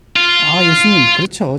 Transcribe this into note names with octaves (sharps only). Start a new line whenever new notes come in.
F4